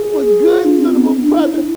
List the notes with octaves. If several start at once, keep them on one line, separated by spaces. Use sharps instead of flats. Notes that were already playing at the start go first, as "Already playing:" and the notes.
Already playing: G#4
F4
D4
C4
B3
D4
E4